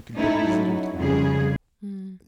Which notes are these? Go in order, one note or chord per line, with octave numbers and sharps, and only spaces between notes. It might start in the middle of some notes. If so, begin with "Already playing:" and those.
A3 C#4 D#4 E4 A4
F#3
F2 C#3 G3 G#4